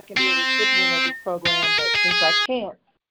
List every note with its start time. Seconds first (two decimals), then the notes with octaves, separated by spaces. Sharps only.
0.17 C4
1.47 F4
1.63 G#4
1.79 A#4
1.95 G#4
2.11 G#4